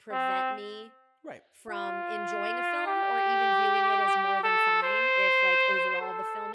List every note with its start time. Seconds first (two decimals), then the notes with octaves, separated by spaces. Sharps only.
0.12 C4
1.69 F4
2.87 G4
4.43 A4
4.83 C5
6.01 A4